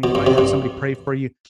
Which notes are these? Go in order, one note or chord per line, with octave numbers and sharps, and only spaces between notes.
B2
G2
C3
G2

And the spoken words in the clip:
You might have somebody pray for you.